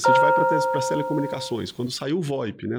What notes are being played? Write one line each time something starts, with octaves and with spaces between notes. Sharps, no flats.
C5 A#5 F6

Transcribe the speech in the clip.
Se a gente vai para as telecomunicações, quando saiu o VoIP, né?